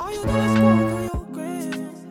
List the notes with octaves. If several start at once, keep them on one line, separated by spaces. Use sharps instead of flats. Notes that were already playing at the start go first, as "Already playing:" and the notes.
A2 C#5